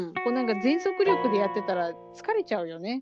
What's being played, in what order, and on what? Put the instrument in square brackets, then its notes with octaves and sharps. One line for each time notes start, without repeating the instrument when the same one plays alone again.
[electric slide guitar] F#4
[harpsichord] A#2 F3 A#4 [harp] B5 G#6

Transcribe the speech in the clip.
こうなんか全速力でやってたら疲れちゃうよね。